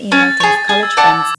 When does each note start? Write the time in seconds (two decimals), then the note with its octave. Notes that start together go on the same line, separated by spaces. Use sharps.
0.12 C#4 A6
0.40 G#4 C#5
0.68 G#4 G#6
0.83 E6
0.97 D5 F#5 A5 D6
1.11 E6